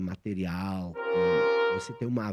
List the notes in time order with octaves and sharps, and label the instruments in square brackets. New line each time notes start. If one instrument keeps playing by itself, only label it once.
[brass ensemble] C4 C#4 F4 G4 A#4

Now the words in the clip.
material, que você tem uma